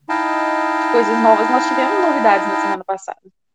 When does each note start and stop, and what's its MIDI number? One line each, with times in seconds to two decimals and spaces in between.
0.09 2.74 63
0.09 2.74 64
0.09 2.74 75
0.09 2.74 77
0.09 2.74 79
0.09 2.74 81